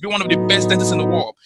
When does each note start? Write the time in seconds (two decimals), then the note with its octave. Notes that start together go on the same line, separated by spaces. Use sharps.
0.21 A2 F#3 B3 D#4